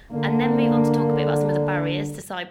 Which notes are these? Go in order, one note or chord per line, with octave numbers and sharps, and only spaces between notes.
D3 A#3